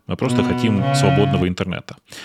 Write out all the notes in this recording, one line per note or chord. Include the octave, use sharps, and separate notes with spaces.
B2
C#3